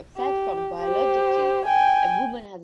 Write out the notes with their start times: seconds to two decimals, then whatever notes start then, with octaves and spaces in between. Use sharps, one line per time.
0.18 G4
0.81 G4 C5
1.65 G5 G#5